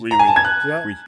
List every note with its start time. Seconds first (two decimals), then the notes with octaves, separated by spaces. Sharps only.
0.11 A#5
0.19 G#5
0.28 A5
0.36 G#6
0.45 F#6